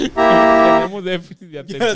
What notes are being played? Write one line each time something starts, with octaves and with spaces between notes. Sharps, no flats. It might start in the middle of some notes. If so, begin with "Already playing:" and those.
A#3 E4 G4 E5 A#5